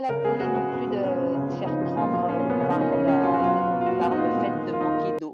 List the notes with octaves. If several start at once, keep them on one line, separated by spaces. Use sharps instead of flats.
C#3 A#4
G#3 B3 G#4
C#3 F#4
G#3 B3
B2
G#3 B3
B2 C#4
G#3 B3
C#3
F3 B3
C#3 D#4
F3 B3
A#2 F4
F3 A#3
A#2 C#4
C#4
F3 A#3 B3
C#3 C#4
D#4
A#3
F3 C#4
C#3 C#4
F3 A#3 C#4
B2 F4
F#4
F#3 B3 F4
B2
F#3 B3
F4
A#2 F#4
G#3 B3
D#4
A#2 F4
G#3 B3
D#3
A#3
F4
D#3 D#4
A#3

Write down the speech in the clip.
l'abri non plus de te faire prendre euh, par la, par le fait de manquer d'eau.